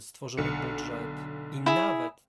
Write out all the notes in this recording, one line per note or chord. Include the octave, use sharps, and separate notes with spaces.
B1 D3 C#7
E4 G#4